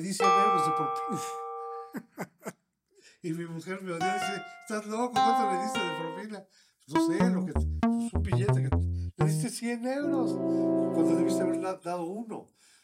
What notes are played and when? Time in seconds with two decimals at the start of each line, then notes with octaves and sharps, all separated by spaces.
0.20 A#4 G5 D6
4.01 F#4
4.22 F5
5.16 C4
5.75 A#4
6.95 E4
7.20 F#3
7.55 D#2
7.83 A#3
8.15 E2
8.32 B2
8.48 C3
8.72 F2
9.21 D#3
10.02 C3 F#3 E4